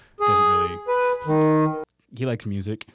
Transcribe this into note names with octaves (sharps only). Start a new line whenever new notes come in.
G#4
B4
D#3